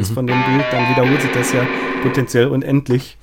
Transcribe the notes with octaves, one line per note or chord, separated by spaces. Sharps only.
G2 G4 A5
B2 D#5
F5 A5
C4 C#4 F#4 G4 A4 A#4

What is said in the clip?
ist von dem Bild, dann wiederholt sich das ja potenziell unendlich.